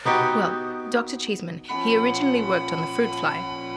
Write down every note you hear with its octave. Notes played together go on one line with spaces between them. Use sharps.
B3 D#4 F#4 G4